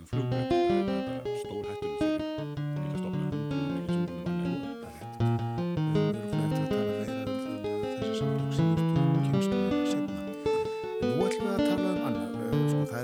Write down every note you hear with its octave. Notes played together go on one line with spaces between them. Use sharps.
B2
C4
F4
G3
C4
B2
G#4
G#4
G#4
G#4
D#4
D#4
D3
D3
F#3
F#3
D3
D3
C#4
F3
F3
F3
F3
C#4
A#3
A#2
A#2
A#2
A#2
F3
D#3
G#3
G#3
D#3
C4
G#3
C4
C4
C4
D#4
G#4
C4
A3
C#3
A3
E3
E3
C#3
G3
G3
B3
D4
G3
D4
A4
A4
A4
F#4
B3
A4
A#3
D4
D4
A#3
A#3
A#2
D3
C4